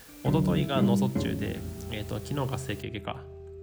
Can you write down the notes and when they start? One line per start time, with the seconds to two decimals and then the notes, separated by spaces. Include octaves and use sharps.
0.25 E1 B1 D3 F#3
0.75 G#2 G3 G#3
1.15 A1 F2 G#3 C#4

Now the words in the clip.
おとといが脳卒中で、えっと、昨日が整形外科。